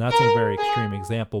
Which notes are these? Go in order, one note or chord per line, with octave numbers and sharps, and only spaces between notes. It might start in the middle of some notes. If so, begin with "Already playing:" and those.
A#4
G#4